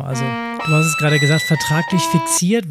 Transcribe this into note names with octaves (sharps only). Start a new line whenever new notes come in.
A#3
E6
B6
A#5
E4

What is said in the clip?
Also du hast es gerade gesagt, vertraglich fixiert.